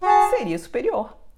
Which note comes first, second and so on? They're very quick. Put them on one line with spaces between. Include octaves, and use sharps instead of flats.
F#4 G#4 A5